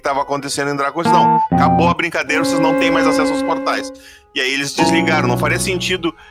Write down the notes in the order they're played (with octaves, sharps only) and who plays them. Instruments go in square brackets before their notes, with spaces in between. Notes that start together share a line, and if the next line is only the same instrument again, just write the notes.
[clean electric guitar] E3 A#3 [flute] A5
[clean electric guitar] F2 B2 [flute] G5
[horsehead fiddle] C#4 C5
[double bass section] B1 [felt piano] F3 C#4 E4 [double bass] F#3 [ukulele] B4 G#5 A#5